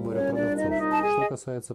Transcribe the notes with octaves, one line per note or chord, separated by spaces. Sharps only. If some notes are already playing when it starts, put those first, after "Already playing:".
Already playing: C2 A#2 G3
C#4 C#5
D4 D5
D#4 D#5
E5
D#4 D#5
A5
G#4 G#5
D#5